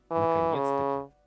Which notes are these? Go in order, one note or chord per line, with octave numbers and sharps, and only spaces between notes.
E3
C#3